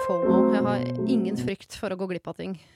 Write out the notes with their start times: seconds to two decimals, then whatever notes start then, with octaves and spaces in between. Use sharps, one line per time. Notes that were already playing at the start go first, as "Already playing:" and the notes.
Already playing: C5
0.22 F#3 A3 C4
0.60 B2
0.97 F#3 A3 C4
1.34 B2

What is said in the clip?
FOMO. Jeg har ingen frykt for å gå glipp av ting.